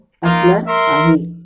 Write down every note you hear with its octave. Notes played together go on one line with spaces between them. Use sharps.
A#3 D#4 F4
A#4 E5 C6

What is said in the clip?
असणार आहे.